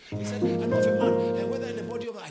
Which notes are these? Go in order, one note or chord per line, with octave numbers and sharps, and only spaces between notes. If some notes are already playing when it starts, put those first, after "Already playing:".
G#2
F3 A#3
G#2 C5
F3 A#3 A#4